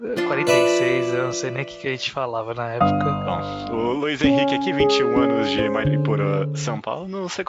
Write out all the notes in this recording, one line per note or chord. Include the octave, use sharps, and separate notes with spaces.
F3 D4 F4
B4 D5 E5 D6
G1 F5 D#6
C#4
G#4
C#4
C5
D3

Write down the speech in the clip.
46, eu não sei nem o que, que a gente falava na época. Bom, o Luiz Henrique aqui, 21 anos de Mariporã, São Paulo, nos